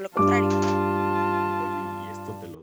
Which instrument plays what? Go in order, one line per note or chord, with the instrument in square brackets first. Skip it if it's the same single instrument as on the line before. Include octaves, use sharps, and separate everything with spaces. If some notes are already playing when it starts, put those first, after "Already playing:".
[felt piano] G2 D6 [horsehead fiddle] F4 A5